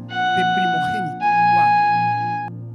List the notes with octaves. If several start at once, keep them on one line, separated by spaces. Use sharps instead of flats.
F#5
G#5